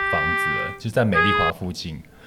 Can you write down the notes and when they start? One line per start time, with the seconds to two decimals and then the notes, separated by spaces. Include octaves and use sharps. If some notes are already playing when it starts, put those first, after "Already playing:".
Already playing: G4
1.15 G#4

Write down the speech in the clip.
房子了，就在美丽华附近。